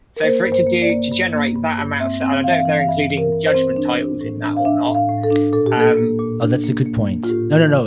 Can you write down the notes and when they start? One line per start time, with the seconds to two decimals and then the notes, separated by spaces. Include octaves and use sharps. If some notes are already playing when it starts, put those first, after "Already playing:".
0.17 A#4
0.23 A#3 C5
0.45 G2
0.52 C5
0.67 A#3
0.82 D5
0.90 A#3
1.12 G2
1.33 A#3
1.55 G2
1.78 G2
2.00 C4 E5
2.22 C4
2.44 E3 F5
2.51 E5
2.59 F5
2.66 E3
2.79 F5
2.88 G2 E5
3.10 E3
3.18 A#4
3.32 G2
3.47 C5
3.54 C4
3.76 D4
3.99 D4
4.21 A2
4.43 D4
4.56 F5
4.65 D4 E5
4.87 A2
4.95 F5
5.09 A2
5.24 A4
5.31 D4
5.53 A#2 A4
5.66 G4
5.75 A#3 A4
5.97 A#3
6.19 A#2
6.42 D4
6.64 A#3
6.86 A#3
7.07 A#3
7.24 F4
7.29 A2 G4
7.52 E3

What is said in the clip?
So for it to do to generate that amount of, and I don't know if they're including judgment titles in that or not. Um, Oh, that's a good point. No, no, no.